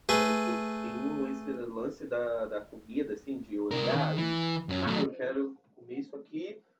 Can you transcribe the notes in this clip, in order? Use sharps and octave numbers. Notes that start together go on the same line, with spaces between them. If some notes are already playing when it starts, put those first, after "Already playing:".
A3 G#4 B4
C3 A#4
D#3
E3
F#2 C#4
F#3 A3